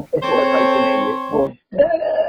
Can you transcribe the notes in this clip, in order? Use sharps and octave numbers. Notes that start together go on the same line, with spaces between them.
C4 A4 C5 C#5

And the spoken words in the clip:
काही माहिती नाहीये हो.